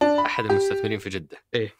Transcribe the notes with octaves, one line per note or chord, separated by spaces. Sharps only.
D4
B5
G4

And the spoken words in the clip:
أحد المستثمرين في جدة إيه.